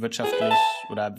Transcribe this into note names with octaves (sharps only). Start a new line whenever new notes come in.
G#4
B4
E5
A5